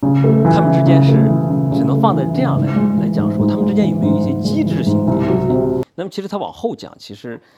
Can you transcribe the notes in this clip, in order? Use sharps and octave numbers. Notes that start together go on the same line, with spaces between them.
C#3
A3
E3
C#3
C#3
A3
E3
C#3
C#3
A3
E3
C#3
G#2
G#3
E3
G#2
G#2
G#3
E3
G#2
G#2
G#3
E3
G#2
C2
F#3
C3